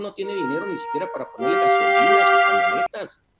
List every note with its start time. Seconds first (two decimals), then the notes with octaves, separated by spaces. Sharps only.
0.23 A#4
1.39 G4 F5